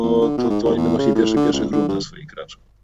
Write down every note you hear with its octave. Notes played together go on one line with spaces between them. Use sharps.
E2
D3
B2
G#2
D#2
E2
C#3
A2
D3
C#2
D3
G2